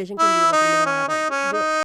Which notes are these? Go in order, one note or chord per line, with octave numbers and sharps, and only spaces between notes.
E4
D#4
C#4
D#4
C#4
D#4